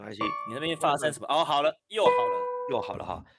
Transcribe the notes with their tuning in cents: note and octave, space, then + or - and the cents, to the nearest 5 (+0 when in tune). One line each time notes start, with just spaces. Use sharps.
D5 -15 C#6 +0
B4 +0 G5 -10 B5 +30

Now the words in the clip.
关系，你那边发生什么？哦，好了，又好了。又好了哈，